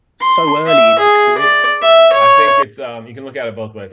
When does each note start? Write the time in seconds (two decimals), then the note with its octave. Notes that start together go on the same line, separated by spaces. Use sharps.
0.21 C6
0.67 E5
0.99 G#4
1.38 D5
1.82 E5
2.13 C#5